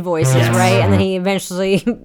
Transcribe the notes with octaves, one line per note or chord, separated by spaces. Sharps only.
C3
A#2
G2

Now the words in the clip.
voices, Yes. right? And then he eventually